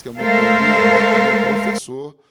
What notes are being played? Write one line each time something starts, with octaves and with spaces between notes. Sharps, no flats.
G#3 A3 A4 A#4 C5 F5